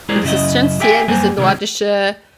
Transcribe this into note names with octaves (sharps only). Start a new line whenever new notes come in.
G#3 E4 G#4 A#4 C5 D5
F#2 C#3 E4 D#5
G4 A4 E5 G5 G#5
F#2 G3 A#3 B3 C5 G#5
C3 D#3 G#3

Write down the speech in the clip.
Und das ist schon sehr in diese nordische